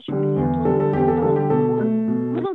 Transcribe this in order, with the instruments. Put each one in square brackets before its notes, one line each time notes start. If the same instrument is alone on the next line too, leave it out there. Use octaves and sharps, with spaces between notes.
[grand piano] D3 G3
E2
D3 G3 A4
A4
E2 G4
A4
D3 G3 A4
G4
B2 A4
A3
B2